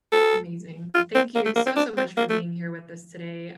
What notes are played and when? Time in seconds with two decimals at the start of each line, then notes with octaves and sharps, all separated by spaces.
0.12 A4
0.95 F4
1.15 C4
1.35 A#3
1.45 A3
1.56 A#3
1.66 C4
1.76 D4
1.97 C4
2.17 A#3
2.30 A3